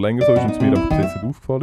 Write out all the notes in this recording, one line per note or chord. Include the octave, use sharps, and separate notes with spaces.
D5
B2
D#4
C3
E4
D#3
E5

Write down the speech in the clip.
länger so ist und es mir einfach bis jetzt nicht aufgefallen